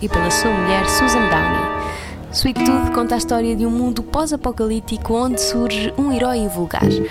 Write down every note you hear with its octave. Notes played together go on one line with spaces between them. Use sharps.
A3 D#4 G4 G#4 D5 A5
B3 E4
G4 D#5
D#5 G5
C#2 G2 E4 A4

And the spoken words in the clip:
e pela sua mulher Susan Downey. Sweet Tooth conta a história de um mundo pós-apocalíptico onde surge um herói invulgar,